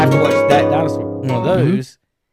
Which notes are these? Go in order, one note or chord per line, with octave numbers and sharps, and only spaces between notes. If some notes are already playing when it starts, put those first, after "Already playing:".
Already playing: G#2 F3 A#3 A#4
C#4 C#5
B4
C#4 C#5
G#2 F3 B3 B4
F#3